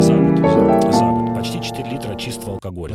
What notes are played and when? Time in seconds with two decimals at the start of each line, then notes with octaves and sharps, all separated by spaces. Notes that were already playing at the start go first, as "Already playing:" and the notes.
Already playing: C#3 E3 G3 A#3
0.19 C#3
0.44 A4 C#5
0.56 E3 G3 A#3
0.68 E5 G5
0.93 A#2 F5 A5